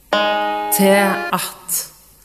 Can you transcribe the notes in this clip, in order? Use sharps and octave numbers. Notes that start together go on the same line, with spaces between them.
G#3 D#4
F4